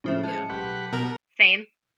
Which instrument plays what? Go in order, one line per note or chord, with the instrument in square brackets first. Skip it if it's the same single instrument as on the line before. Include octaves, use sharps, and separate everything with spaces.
[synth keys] A2 C#4 E4 [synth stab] C#3 F3 A3
[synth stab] G#3 [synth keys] A5 C#7
[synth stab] B1 [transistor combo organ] G4 B4 F#5
[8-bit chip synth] B2 A#4 [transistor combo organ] A#5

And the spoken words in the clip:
Yeah. same.